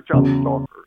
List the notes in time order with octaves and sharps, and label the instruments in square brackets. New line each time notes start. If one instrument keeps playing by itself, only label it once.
[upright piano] E2 C#3 F#3